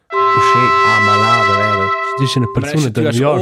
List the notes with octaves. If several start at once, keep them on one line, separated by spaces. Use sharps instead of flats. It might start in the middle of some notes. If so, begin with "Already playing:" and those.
G4 E5 C6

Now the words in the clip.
uscì a malada, vero? ci dice una persona se da tu New York.